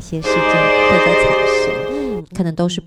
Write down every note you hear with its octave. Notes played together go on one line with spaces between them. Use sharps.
G#2 D#4 G4 G#4 C5 D5 D#5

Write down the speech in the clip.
些事件会再产生，嗯可能都是嗯。